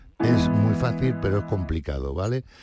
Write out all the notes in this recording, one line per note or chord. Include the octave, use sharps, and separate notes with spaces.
E3 G#3 B3 E4